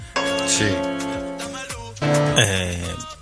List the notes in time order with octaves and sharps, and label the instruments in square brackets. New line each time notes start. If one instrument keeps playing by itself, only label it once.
[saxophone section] F3 A3 C#4 [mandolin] C#5
[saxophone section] E2 B3 C4 [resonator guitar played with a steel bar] A#2 D4 E4 [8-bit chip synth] D3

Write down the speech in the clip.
sí. Eh,